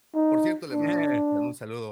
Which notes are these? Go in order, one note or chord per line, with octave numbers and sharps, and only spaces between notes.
D#4
D4